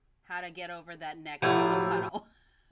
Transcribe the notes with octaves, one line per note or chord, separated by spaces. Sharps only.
A2 F3 F#3 E4 F#4 G4